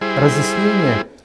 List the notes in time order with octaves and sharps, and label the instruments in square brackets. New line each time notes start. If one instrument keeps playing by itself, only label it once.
[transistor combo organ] G3 E4 G#4 C5